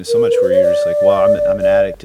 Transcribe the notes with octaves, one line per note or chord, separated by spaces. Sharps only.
A#4
B4
C5
C#5
D5
D5